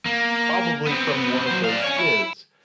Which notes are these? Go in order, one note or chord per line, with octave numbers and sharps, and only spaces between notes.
A#3
B3 C4
F#3 C5
D5 F5
C#5 G#5
E4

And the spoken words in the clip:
probably from one of those kids,